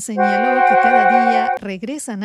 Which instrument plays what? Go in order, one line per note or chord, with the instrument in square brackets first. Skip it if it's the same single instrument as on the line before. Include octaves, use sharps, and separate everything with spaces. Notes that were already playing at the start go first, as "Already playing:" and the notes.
[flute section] F#4 C5 F#5 G5